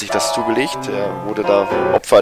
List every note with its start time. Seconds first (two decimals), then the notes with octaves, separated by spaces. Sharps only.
0.09 C#5 D5 E5 F#5 G#5 A#5
0.38 G#5 B5
0.73 C3
0.95 F3
1.44 F4 C5 F5 A#5 D#7
1.70 B1 F#3 C#4 G4 A4 B4